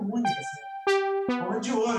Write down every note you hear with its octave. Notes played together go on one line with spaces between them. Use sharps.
G5
G4
B3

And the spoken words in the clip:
única. Assim, é de ouro.